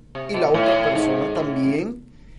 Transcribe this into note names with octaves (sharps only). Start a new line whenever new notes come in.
C3
B2
A2
G#2
A2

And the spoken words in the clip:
y la otra persona también